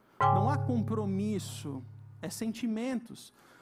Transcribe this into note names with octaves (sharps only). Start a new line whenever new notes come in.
G#2 C#3 G5 G#5 D6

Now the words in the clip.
Não há compromisso, é sentimentos.